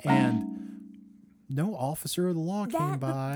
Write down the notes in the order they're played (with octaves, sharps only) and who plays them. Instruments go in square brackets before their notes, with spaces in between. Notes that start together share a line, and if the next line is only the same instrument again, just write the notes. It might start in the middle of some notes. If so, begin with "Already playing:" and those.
[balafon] G3 A3 C#4 D#4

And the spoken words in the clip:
And no officer of the law came That but by.